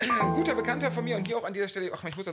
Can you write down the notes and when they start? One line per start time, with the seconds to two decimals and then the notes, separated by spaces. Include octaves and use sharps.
0.10 D6
0.20 E2 E3 A3 G5 C6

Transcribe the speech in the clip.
Ein guter Bekannter von mir und hier auch an dieser Stelle, ach, ich muss da